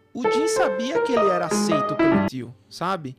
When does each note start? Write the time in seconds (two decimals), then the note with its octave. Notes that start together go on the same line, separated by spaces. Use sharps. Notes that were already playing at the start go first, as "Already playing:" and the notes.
0.24 A4
0.56 C5
0.95 A#4
1.17 D#5
1.51 G#3
1.72 D#5
1.99 E4
2.12 G2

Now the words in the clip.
o Jin sabia que ele era aceito pelo tio, sabe?